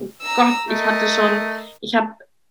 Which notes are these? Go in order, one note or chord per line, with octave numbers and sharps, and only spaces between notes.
A#5 E6
A3 A#4 D#5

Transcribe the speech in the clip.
Oh Gott, ich hatte schon, ich habe